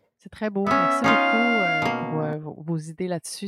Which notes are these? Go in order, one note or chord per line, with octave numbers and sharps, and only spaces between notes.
B3 C#4 E5
C#4 D#4 F4 F5
B2 A#3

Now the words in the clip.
C'est très beau. Merci beaucoup euh, pour euh, vos idées là-dessus.